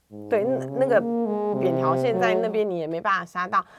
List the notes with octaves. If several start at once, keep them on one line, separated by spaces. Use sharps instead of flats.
G#2
C3
C#3
A#3
G#3
C3
F#3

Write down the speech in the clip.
对，那那个扁条线在那边，你也没办法杀到。